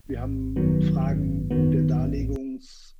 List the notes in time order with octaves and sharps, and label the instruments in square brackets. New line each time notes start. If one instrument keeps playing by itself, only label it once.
[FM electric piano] G#1
F#2 D#3 F#3 B3
G#1
F#2 D#3 F#3 B3
A1